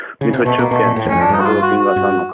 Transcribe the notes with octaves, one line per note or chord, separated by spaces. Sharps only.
C#3
C3
B2 A3
B2 A#3
B2 A3
A#2
A2
E2
C#4
F2
D4
G2 D#4
F#4
F4
F#4
F#4
G2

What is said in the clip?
mint hogy csökkentse az adott ingatlannak